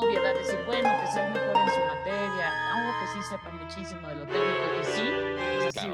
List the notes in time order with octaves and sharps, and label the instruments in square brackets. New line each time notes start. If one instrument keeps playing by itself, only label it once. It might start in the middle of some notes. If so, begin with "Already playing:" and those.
[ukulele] A#4
C5
C5
D5
C5
G#5
A5
D5
C5
A#5
C5
[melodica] G#4 B5 [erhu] G#6
[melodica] D#4 A4 D#5
[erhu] C6
[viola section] E4
E4 F#4 G#4 A4 C5 C#5
D4 G4 B4 A5
F#3 G4 C5 G5 G#5 C6